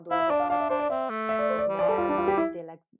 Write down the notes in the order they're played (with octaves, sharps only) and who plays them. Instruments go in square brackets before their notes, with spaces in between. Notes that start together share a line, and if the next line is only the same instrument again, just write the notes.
[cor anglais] E4 [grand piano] F5
[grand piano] E5
[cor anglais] D4 [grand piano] D5
[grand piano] F5
[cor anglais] D4 [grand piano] F5
[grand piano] E5
[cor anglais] D4 [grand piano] C5
[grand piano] D5
[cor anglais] C4 [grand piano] E5
[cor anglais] A3
[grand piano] E5
D5
C5
D5
[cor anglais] G3
[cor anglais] F3 [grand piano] D5
[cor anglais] G3 [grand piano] A4
[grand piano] F4
D4
F4
G4
E4